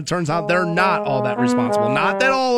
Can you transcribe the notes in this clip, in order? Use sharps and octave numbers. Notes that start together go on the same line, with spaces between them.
G#3
G#3
G#3
B3
G#3
G3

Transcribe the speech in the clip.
it turns out they're not all that responsible? Not that all